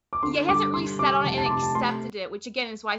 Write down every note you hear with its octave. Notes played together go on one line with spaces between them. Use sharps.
D6
D3 C6
G2 D6
C3 C6
C3 D6
F1 A5
A5
D6
C3 C6
A5
A3 C6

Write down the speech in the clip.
yeah he hasn't really sat on it and accepted it which again is why i